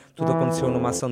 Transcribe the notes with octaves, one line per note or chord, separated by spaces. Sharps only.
E3
F2